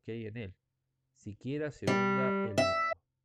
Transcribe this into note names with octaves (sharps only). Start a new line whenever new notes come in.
G3
E5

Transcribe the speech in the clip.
que hay en él, siquiera se hunda el mundo,